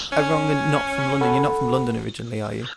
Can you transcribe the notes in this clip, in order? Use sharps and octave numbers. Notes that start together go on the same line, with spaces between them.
C#4
A4 F#5 B5